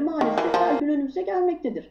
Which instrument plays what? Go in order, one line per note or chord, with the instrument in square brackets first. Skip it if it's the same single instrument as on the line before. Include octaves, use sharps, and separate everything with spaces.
[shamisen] D#3 [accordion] A#3
[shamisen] E3
F3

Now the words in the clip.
maalesef her gün önümüze gelmektedir.